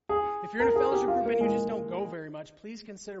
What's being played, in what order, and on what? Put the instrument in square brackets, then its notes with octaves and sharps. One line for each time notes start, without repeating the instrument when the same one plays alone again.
[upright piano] G#4
A#4
G#4
G4
F4
A#3
G#3